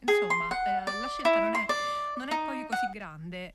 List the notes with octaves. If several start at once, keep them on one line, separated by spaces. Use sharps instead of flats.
G#4
C6
F#5
D5
E4
C6
D5
D#4
F#5